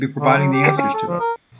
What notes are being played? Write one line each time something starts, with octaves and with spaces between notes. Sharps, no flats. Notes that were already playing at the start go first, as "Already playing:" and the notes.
D3
F#3
G4
C#4
A4
F3
A#4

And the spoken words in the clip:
be providing the answers to those.